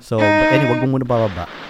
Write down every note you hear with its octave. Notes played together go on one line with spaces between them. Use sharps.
D#4